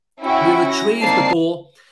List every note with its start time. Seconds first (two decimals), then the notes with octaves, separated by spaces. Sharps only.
0.22 C#4 E4 F#4 G5
0.71 A#6
1.00 A#3 C4 D#4 D5 A5 C7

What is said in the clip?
we retrieved the ball.